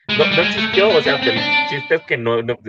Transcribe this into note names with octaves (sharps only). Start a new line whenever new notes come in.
G#3
G3
G3
G#3
A3
A#3
B3
C4
C4
D4